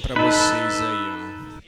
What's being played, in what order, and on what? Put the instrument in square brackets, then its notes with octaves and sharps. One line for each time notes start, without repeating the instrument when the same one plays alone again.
[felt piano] D#4 [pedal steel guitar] A4 B4